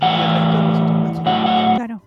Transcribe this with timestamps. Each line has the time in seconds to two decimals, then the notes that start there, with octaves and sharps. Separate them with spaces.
0.02 A2 E3 G3 F#5
1.26 A2 F#3 F#5
1.46 F#5